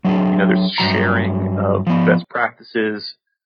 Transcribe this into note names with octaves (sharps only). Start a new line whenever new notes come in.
F#3 D4 G#4
G2 C3 F#3 A#5
F3 B3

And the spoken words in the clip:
You know, there's sharing of best practices.